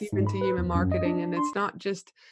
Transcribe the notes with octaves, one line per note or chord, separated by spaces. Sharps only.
G#2
B5
B4
E2
F#2
D#5
D4
C6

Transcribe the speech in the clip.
that human to human marketing. And it's not just